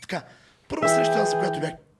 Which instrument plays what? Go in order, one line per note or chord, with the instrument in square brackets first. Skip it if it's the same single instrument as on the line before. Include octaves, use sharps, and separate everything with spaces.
[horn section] E3 G5 [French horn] G#4 [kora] E5